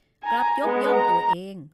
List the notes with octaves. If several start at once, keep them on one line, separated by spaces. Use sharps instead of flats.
G#5 A#5
G#3 B3
A#5